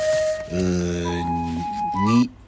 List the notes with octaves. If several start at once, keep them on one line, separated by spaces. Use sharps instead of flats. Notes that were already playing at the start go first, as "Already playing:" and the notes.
Already playing: D#5
B5
G#5
B5
D6